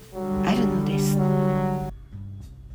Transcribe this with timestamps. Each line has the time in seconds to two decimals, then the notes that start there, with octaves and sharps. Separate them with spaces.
0.14 D3 F#3 G3
1.17 F#3